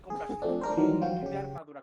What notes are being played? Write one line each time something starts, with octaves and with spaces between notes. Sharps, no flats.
G#4
F3 A3 C4 D4
D4 A#4 C5
D#3 E3 F#3 G3
F3 F4 F#4 G5
C#3 G4